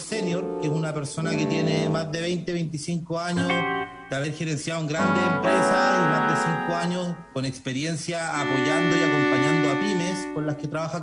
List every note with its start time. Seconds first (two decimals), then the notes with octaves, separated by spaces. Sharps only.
0.11 F3 D4 F#4 A4 A#4
1.20 G2 A3
3.36 A#1 C#4 G6
3.50 F#4 G4 C6
4.99 G2 G3 A3 B3 C#4
5.44 F#3 C#4 E4 G#4 G5 A#5
8.35 D4 F#4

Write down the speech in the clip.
senior, que es una persona que tiene más de 20, 25 años de haber gerenciado en grandes empresas y más de 5 años con experiencia apoyando y acompañando a pymes con las que trabaja